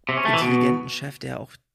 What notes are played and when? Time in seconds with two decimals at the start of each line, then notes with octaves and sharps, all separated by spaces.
0.09 C3
0.17 C#4
0.25 A3
0.33 E3
0.41 B2